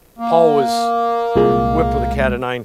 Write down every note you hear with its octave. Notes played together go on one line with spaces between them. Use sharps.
A#3
C2 A#2 G#3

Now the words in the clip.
Paul was whipped with a cat of nine